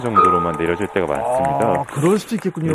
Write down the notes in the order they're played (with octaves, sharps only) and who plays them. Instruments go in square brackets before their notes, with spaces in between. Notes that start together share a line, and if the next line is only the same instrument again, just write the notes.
[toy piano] A4 A#4 D#6 E6